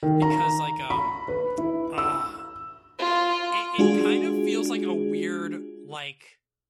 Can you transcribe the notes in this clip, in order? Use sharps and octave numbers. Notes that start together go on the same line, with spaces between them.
D#3
A#5
B5
B4
E4
E6
F4
G#3 D4 F4 F#4 G#4